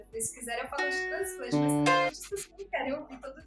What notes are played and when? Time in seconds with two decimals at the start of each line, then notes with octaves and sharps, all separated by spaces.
0.78 F#4
1.52 D3
1.86 F4 C5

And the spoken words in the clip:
Porque se quiser eu falo de transplante, mas transplante as pessoas não querem ouvir todo